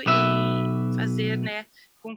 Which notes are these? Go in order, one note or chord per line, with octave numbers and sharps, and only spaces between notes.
B1 B2 B4 E5